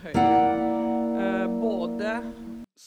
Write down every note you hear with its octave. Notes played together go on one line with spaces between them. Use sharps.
A#3 E4 D5 F#5